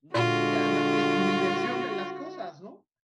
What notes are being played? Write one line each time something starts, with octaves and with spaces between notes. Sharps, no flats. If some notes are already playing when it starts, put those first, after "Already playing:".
A#2 D3 G#3 F4 F#4